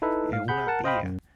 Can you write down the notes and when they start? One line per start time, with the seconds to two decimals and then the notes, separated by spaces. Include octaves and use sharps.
0.02 D#4 E4 A4 B4 E5
0.32 G#2 F5
0.48 G#4 F#5 B5 G6
0.67 A#4 F#5 A5
0.84 C5 D#5 F5 G5 B5
1.03 F#2